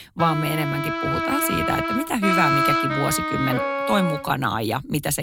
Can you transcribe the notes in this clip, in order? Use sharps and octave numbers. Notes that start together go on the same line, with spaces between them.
E4
E4
D#4
B3
C#4